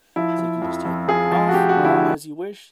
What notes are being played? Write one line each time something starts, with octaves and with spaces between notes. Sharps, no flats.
F3 E4
F3
F2
F2
F3 G#4
F3
F#4
F1 G4
F#4
D3
E4